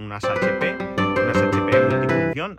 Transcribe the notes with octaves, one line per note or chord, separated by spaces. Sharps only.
C4 D5
B4
G3 C5
G3 C5
G3
G2 D5
G2 C5
G2 C5
G2 D5
C3 C5
C3
E3 B4